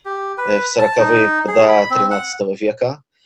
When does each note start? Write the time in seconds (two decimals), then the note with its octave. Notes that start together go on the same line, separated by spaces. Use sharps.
0.05 G4
0.38 B4
0.79 A5
0.98 D#4
1.48 G#4
1.68 B5
1.90 C4
2.11 F#5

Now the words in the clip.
в 40-е годы 13 века.